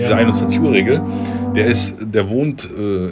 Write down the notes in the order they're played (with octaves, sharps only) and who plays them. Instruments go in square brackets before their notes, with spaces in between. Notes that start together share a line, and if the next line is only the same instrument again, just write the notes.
[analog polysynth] G2 A#3 B3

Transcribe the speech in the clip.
Ja. dieser 21-Uhr-Regel, der, ist, der wohnt äh,